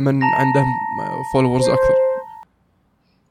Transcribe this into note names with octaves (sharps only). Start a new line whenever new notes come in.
A5 A#5 A#6
C5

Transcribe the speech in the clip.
من عنده followers أكثر.